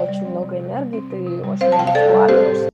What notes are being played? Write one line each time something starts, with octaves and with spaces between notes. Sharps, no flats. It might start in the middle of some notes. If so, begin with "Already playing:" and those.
Already playing: C3 D5 G5
G3
C4
C3
C3
G3
C4
C3
C3
G3
C4 C5 F5
A5
C3 G5
F5
C3 A4 D5
G3
C4 G4 C5
A2